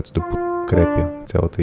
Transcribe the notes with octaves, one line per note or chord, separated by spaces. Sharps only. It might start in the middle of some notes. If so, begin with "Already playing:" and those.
F4
D4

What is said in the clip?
че да подкрепя цялата